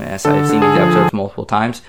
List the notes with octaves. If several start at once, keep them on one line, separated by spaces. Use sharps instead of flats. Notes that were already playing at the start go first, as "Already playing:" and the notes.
D3 A4
D3
G#4
F3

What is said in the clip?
Yes, I've seen these episodes multiple times.